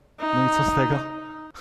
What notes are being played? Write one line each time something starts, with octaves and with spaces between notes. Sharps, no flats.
D#4